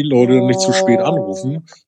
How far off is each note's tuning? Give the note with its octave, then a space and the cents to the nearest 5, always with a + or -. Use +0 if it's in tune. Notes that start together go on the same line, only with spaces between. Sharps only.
F#3 +45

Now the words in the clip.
Leute dann nicht zu spät anrufen.